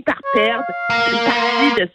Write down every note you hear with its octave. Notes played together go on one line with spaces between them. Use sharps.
C#5
F5
A#3
C6